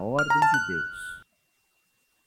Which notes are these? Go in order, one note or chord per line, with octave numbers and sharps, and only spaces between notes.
F6
A#5
A5
F#6